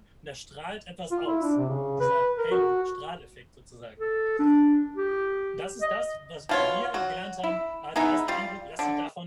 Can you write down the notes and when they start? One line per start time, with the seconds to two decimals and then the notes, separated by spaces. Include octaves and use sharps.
1.12 F4
1.28 E4
1.43 D4
1.57 C3
1.69 C#3
2.00 B4
2.38 A#4
2.51 F#4
4.00 A4
4.39 D4
4.97 G4
5.82 D#5
6.49 B2 F4 C#5
6.94 F#3 F#4
7.44 E4
7.96 G#3 B3 D#4 E4
8.28 G3 F4
8.79 D3